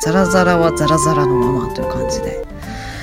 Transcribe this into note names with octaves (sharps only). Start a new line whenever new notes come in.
A4
F6
F4
C6
F#4
B5
G4
C5
A#4
A#4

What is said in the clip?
ザラザラはザラザラのままという感じで。